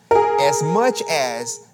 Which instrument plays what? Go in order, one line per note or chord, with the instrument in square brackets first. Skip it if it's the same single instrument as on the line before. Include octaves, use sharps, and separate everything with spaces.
[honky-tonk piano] G#4 A#4